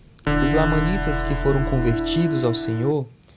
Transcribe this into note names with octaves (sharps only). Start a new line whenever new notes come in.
E1 D3 E4